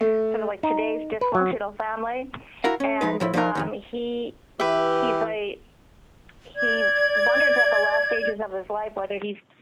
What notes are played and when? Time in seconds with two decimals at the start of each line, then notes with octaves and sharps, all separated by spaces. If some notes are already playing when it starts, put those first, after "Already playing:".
0.01 A3
0.63 D#4
1.21 B4
1.35 F#3
2.64 E4 F#4 A#4 F5
2.80 C#4
3.01 F3 G#3 D#4 B4
3.20 A2 F3 E4
3.34 F3 D4 D#4 G4 A#4 F5
3.55 F2 B2 D#3
4.60 E3 G4 B4 E5
6.55 D5 G#6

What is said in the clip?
sort of like today's dysfunctional family, and um, he he's a he wonders at the last stages of his life whether he's